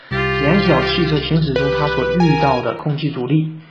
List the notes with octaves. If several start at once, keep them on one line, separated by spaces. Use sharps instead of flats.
C2 F4 G4 A6
G4 B4
A#4 G#5